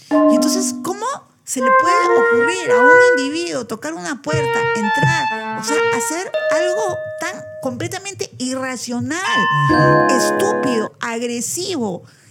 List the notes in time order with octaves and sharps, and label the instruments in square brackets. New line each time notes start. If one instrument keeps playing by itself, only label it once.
[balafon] D4 D#5 C6
B3
[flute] C5
F4
A#4
B4
[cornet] A#4
A5
A3
A#4
[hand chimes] D#5
[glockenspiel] A#5 C6 A6
[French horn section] C#3 G#3 B3 [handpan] D#4 F4 [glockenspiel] G6 G#6